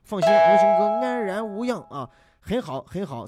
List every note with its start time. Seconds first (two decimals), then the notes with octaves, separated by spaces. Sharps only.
0.22 E5 G#5